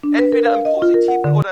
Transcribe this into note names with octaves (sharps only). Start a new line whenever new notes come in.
D4
B4
A#4
F5
D#5
F4
A#4
F#5
D3